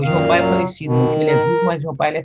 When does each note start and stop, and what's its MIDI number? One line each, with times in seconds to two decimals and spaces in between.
0.02 0.59 42
0.02 0.59 46
0.02 0.24 51
0.02 0.59 77
0.34 0.65 54
0.83 1.11 47
0.83 1.42 51
1.27 1.68 70